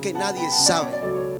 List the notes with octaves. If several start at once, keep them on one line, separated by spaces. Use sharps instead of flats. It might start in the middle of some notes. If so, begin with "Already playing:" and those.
Already playing: C#3
B3 F#5 A5
B3 G5 B5
F#5 A5
C#3
D5 F#5
B2 C#5
D5
F#3 D5
C#5